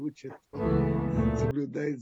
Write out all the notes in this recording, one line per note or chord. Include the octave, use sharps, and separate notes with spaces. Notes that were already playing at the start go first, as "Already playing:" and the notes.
C#2 E3 A3 B3
D2 A#2 A3